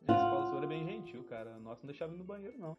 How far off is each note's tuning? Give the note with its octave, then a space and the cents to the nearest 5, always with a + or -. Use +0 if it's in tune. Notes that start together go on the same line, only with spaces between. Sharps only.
F4 +0 F#5 +0